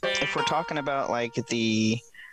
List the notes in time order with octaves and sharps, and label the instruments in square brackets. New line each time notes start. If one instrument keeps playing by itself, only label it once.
[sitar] G3 [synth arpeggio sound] F#4 C5 D#5
[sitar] A#4 [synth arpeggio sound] G#5 A#5 C6